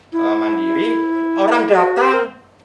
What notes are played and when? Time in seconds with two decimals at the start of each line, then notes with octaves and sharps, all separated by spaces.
0.13 E4
1.71 G4
1.76 F#4
1.97 G4
2.13 A#4